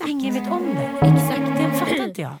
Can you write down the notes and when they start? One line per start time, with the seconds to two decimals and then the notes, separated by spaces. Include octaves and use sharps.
0.23 G#3 B3
0.62 A#3 C#4
1.02 D#3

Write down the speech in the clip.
att ingen vet om det. Exakt. Den fattar inte jag.